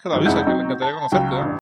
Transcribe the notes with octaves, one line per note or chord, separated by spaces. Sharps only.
G#2 D#3 F#3
F1 F2 G#3 E4 F#5 G6
F#3 C4 D#4
A5
C#2 F#3 G5
A1 G2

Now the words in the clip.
que lo avisa, que le encantaría conocerte. ¿no?